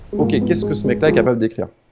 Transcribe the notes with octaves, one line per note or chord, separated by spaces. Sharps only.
G#3
G#2 F3 A#3
B3
G#3
G#3
F3 G#3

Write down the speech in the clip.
OK, qu'est-ce que ce mec-là est capable d'écrire?